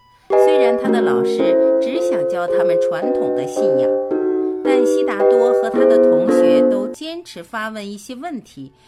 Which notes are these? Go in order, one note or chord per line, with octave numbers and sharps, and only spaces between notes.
G4 B4 D#5 G#5
A3 C#4 F#4 A#4
C#4 E4 A4 C5
F4 A4 C5
F4 G#4 C5
D4 F#4 B4 D#5 G5
D4 G4 C5 D#5 G5
D#4 F#4 A4
D#4 G4 B4
G4 B4 D#5 G5
B3 E4 G#4 C5
B3 D4 F4 A4 C5